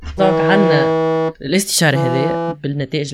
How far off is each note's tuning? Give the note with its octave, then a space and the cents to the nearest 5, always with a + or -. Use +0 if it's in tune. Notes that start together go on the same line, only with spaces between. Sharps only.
E3 -40
E3 +25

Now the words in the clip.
donc عندنا الاستشارة هذايا بالنتائج